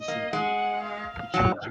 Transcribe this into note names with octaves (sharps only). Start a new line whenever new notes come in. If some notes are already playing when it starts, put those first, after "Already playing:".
Already playing: D#5
A#3
G#3 F#5
F5
F#3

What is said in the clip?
assim que, que te, te